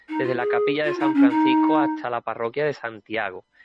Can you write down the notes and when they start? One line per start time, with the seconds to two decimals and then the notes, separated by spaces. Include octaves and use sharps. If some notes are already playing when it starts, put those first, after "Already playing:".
0.09 D#4
0.24 F4
0.39 G#4
0.84 F4
1.00 D#4
1.15 C#4
1.30 D#4